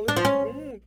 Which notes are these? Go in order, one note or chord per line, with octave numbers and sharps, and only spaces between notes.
D4
F3
C#4